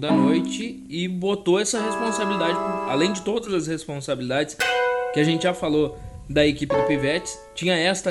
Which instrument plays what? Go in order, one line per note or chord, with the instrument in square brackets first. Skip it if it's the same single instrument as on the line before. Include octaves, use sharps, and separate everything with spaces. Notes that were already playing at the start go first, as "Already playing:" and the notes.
[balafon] G3 C4 D#4
[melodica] G3 E4 G#4 E6
[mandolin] B4 C5 F#5
[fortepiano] A4 C#5